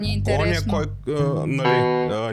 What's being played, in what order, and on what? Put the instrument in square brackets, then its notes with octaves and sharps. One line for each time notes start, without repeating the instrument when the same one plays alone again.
[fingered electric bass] G1
D#3
[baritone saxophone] B2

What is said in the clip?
ни е интересно. оня кой, а, нали, а,